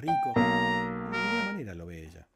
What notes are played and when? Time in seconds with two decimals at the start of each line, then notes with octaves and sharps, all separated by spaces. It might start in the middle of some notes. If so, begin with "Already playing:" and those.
0.08 G5
0.36 B1 A#3 A#5
1.13 A#4